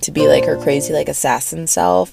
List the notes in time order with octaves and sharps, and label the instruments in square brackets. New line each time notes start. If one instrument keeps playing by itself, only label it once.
[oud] A#2 D4 C5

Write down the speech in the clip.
to be like her crazy like assassin self.